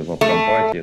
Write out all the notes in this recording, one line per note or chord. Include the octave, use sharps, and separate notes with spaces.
A3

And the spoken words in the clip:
в обкомпате,